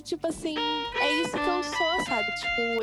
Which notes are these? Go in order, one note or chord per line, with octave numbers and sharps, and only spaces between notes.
A#4
B4
D4
B5
F5
F5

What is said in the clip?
tipo assim, é isso que eu sou, sabe? Tipo,